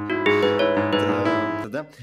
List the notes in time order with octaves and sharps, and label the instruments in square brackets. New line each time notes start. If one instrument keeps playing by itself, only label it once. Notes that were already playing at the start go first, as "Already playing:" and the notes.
Already playing: [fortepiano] G#2
[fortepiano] E4 [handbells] F#4
[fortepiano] G#2 [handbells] G#4
[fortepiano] G#2 [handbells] B4
[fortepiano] E4 [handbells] C#5
[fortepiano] G#2
[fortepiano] G#2 [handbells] B4
[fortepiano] G#2
E4